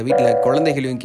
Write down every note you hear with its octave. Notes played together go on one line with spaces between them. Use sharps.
B4 C#5 D5 F5 F#5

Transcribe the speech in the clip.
வீட்டில் குழந்தைகளையும்